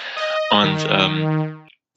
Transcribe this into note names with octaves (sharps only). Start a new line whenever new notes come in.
D#5
D#3